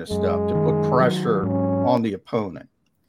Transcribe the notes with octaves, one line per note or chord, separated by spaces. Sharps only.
F#2 G#3
D#3
F#3
G#2 C#4